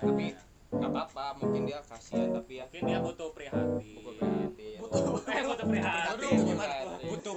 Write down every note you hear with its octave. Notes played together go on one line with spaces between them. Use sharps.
C#3 F3 G#3 C#4
D#2 D3 G3 B3 D4
F2 C3 E3 G#3 B3
D#2 D#3 F#3 A#3
F2 C3 E3 A3 C4
G2 D#3 G3 B3
D2 D3 G3
F#2 C#3 E3 G3
G2 E3 A3
G2 E3 A3 D4
E3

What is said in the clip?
tapi nggak apa-apa mungkin dia kasihan tapi ya. Mungkin dia butuh prihatin. Butuh prihatin. butuh eh butuh prihatin. Aduh, Butuh prihatin. Butuh